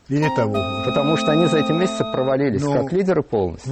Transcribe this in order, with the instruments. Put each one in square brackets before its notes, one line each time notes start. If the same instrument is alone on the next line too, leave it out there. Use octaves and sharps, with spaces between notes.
[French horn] C4 [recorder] A#5
[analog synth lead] A3 [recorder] D#6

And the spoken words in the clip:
Или того хуже. Потому что они за эти месяцы провалились Но как лидеры полностью.